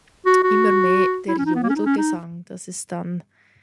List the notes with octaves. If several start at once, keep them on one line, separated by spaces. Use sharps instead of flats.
F#4
F#4
E4
C#4
D#4
B3
A#3
C#4
D#4
C#4
D#4